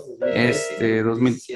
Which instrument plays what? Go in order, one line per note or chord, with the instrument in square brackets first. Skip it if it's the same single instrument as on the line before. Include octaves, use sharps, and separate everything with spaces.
[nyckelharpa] A#4 E5 [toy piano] C5 D5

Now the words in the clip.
Este, 2000.